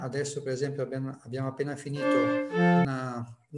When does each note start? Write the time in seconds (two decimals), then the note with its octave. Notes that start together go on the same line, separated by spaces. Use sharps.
1.98 D4 C5
2.51 F3 A4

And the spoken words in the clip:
Adesso, per esempio, abbiamo, abbiamo appena finito una,